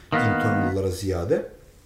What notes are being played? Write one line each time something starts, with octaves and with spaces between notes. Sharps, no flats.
D#3 A#3 B3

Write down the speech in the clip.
internal'lara ziyade.